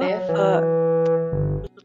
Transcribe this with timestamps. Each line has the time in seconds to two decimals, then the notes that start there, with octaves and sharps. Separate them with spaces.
0.02 F#3
0.29 E3
1.32 G1